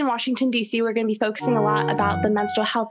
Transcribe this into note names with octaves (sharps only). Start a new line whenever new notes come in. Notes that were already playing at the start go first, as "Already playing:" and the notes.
D3 F#4 A#4
F#2 E3 F#5
F#5